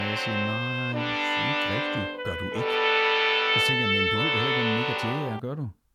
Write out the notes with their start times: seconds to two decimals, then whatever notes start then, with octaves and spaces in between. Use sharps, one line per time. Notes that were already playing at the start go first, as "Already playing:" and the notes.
Already playing: D3 F#3 C4
0.13 C5
0.93 D3 G3 B3 D4
1.74 C5
2.14 B4
2.54 B2 G3 B3 D4 A4
4.15 D3 F#3 B3 D4
4.95 G4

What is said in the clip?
Og jeg siger, nej, ikke rigtigt. Gør du ikke? Så tænker han, du ved da heller ikke, hvem Nick og Jay er, gør du?